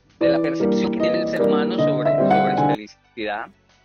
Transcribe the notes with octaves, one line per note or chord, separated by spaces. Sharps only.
E3 D5
G3 A#3 D4
E3 D#5
G3 A#3 D4
D3 D#5
E5
G3 C4
F#5
D3 G#5